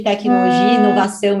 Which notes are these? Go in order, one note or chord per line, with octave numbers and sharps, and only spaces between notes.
B3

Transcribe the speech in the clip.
tecnologia, inovação